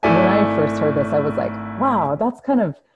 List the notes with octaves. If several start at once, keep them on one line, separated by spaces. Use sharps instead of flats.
G#1 A3 E4 D5 E5 G#5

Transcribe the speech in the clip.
When I first heard this, I was like, wow, that's kind of